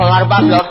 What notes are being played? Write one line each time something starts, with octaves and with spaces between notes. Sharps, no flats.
A#2
A3 D#4